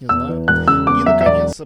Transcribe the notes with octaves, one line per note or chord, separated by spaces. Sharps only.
E2 E6
E3
E1 F#6
C#3 E6
E2 D6
F#3 E5
E5
E1 D5